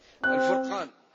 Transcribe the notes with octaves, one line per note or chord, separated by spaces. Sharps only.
C4 F#6